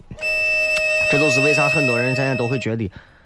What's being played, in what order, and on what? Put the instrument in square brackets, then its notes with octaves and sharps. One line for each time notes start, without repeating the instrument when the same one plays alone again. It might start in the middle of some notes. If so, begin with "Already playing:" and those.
[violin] D#5 E7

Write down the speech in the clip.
这都是为啥很多人现在都会觉得，